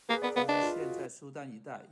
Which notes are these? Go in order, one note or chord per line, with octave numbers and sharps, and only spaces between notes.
A#3 G#4 B4
B3 A#4 D5
B3 D5 F5
D4 B4 D#5
F4
F#4